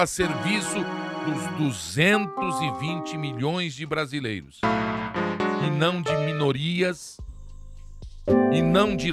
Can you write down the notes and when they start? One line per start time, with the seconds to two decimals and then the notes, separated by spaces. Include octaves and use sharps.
0.20 E3 F#3 D#4 G#5 C#6 F#6
2.13 G4
2.37 C4
2.67 C#6
2.88 D#4
4.63 B1 A2 F#3 A3 F5 B5
5.14 G2 F3 G#3
5.40 F#3 G#3 D4 F#4
5.63 F3
6.06 A4 D5 D#5
8.28 A3 B3 G4 C5 D5